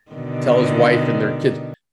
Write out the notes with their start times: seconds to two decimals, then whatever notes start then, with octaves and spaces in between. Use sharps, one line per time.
0.12 B2 D3 D#3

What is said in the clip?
Tell his wife and their kids,